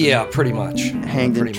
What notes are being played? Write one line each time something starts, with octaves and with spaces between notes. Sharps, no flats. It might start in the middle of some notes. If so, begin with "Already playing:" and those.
G4 B4
C3 D4
B3 C4
A#2 E3 G#3